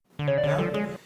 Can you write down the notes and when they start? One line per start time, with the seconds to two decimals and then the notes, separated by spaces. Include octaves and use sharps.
0.19 D3
0.28 C#3 C#5
0.38 D5
0.44 D3 C#5
0.58 F3 A4
0.74 G#3 G#4